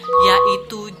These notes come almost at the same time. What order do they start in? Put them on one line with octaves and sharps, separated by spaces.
D#6 B4 C#6 C6